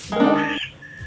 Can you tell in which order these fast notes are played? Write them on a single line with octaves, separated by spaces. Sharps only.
G#3 A#4 D4 D#4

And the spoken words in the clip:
можеш